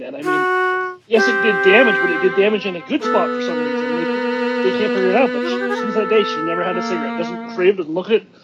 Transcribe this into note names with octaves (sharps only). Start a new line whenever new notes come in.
F#4
C4 G4
B3 A4
C5
A#4
F4
F#4
G4
G#4
A#4
A4
A#3